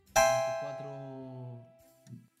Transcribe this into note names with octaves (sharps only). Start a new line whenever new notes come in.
E5 G5 G#5 C6